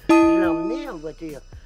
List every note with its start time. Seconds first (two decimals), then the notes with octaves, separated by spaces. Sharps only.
0.09 E4 D#5 A5 D#6 D#7